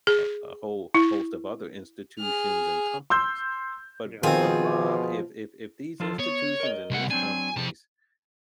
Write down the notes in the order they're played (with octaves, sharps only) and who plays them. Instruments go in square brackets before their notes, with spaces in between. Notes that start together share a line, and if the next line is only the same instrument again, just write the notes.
[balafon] G#4
E4
[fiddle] G#4 F6
[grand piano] C6 E6 G6
[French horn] B2 [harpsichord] D#3 C4 [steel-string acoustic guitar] F3 [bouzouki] F4 G#4
[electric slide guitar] F3 F4 A4
[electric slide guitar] B3 [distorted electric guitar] C#5
[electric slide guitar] A#4 D#5
[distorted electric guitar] C2 F#5
[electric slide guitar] F#3 C4 D4 [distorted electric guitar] G#5
[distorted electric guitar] F2 A5 [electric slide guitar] C3